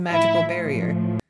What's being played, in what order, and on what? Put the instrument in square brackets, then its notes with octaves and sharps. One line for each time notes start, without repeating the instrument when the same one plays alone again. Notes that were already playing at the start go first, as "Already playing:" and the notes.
[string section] A2 F3 E4 E5